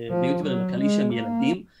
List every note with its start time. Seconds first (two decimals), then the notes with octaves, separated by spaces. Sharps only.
0.10 F3
0.45 F#3
0.80 G#3
1.14 A#3